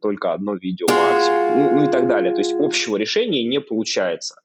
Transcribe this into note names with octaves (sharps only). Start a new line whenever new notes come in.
G#3 F4 F#4